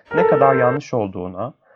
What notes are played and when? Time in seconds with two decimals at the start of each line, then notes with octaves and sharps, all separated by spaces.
0.11 A#4
0.17 A4
0.41 C5